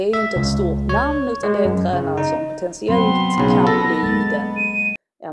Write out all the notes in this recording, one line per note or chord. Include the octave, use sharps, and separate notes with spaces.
E5
C#2
C#5
G#3
F#2
C#3
D#4
F#3 B3 C4 C6
B1 C#3
A4 A#6
G#3 A#3 A6
D#7